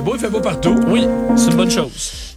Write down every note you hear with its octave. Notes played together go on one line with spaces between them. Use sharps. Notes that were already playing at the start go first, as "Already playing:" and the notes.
Already playing: A#3
C4
A#3
C4
A#3